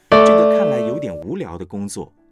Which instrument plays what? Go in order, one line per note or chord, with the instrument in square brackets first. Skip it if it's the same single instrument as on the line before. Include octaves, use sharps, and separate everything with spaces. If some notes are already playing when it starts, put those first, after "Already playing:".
[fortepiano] A3 [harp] D5